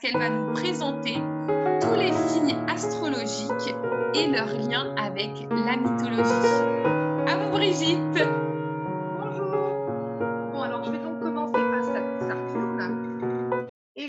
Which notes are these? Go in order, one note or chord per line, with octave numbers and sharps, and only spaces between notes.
D#3 B4
A#3
C#4
D#3
C#4 G#4
F#4
A#2 E4
F#4
D#4
A#2 E4
A#2
C#4 G#4
C#4
A#3 B4
B2 A#4
B4
A#4
C#3 G#4
C#3
C#3
C#3
A#3
A#2
A#2 A#4
B4
A#4
C#4
D#3 B4
C#4
D#3
D#3
C#3 A#4
C#3
F#3
C#3
C#4 G#4
A#2
A#2 A#4
C#4
A#3
A#3
A#3 B4
C#4
B2
A#3
A#3
B2
B4